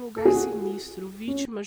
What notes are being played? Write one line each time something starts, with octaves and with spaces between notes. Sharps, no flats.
A4
G#4
F#4
C#4